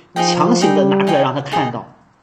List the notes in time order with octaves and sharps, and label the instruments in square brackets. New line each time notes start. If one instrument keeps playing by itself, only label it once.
[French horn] F3 [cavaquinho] D#4 G#4 D#5 G5
[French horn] G3 [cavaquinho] D#4 G#4 D#5 G5
[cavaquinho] D#4 G#4 D#5 G5
D#4 G#4 D#5 G5